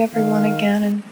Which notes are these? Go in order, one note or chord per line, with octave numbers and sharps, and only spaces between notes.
D#3 F5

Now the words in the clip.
everyone again and,